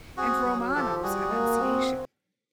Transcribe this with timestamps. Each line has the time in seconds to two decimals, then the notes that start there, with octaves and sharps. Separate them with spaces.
0.17 C4 F#4 G#4
0.47 F#3
0.75 F3 G4 A4
1.03 G3 F#4 G#4
1.32 A#3
1.61 C4